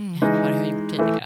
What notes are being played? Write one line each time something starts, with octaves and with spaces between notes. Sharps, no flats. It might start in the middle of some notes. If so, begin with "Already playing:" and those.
E3 G#3 D#4
E3 A3 E4